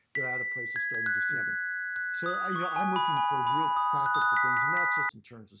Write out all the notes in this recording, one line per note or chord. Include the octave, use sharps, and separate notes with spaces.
B6
G#6
G#6
F#6
F#6
D#6
C#6
G#5
B5
G#5
B5
D#6
F#6
D#6
F#6
B6
B6
B6